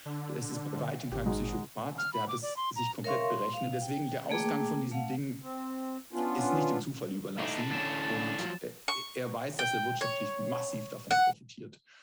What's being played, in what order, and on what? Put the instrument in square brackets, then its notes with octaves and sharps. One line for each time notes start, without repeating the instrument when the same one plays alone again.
[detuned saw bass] D3
[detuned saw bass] G#1 [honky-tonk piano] G4
[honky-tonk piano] G#3 D#4 F#4
[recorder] F6
B5
D6
D5
C6
A#5
[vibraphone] A#4 C#5 E5 F5 C6 C#6
C6
F5
G5
A3 A#3 G#4 G5 D6
A3 F5 F#5
[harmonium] C4
B3 C#4 D4 F4
[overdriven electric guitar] A2 D4 [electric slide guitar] A3 D#4
[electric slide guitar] D3 C#4 [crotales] A6 D#7 E7
[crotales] A6
[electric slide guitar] F3 F#3
[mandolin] C#6
G5
C#5
F#5